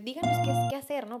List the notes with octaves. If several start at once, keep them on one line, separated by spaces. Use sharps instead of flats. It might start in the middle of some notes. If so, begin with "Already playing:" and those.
A#2 F5
A#2